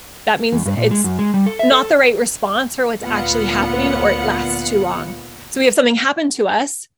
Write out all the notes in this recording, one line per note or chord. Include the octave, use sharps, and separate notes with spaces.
E2
G2
A#2
G#3
F#2
G#3
G3
A4
E5
A4
D2 A#2 B3 F4 F#5 C#7